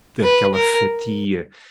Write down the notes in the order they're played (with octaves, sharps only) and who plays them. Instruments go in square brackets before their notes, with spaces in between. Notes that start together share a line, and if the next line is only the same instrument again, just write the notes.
[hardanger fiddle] B4
A#4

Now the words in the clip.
daquela fatia